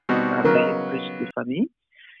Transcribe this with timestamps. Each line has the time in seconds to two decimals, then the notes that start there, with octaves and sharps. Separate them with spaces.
0.09 B2 G3 C4 D#4 F#4
0.44 C#3 F#3 B3 A#4
0.55 D#5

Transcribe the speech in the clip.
accueillir plus de familles.